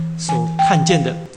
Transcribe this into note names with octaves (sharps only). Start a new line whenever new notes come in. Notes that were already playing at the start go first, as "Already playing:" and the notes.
Already playing: E3
E3 G#5
G5
E3
F5